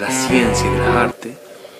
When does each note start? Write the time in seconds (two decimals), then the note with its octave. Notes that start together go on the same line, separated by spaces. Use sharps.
0.08 C3
0.30 B2 F#3
0.44 F#1 B4
0.85 G3 F4 F#4